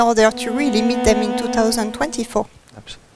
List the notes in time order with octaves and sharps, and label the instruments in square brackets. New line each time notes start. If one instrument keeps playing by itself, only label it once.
[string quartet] A#3 B3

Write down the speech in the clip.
order to really meet them in 2024.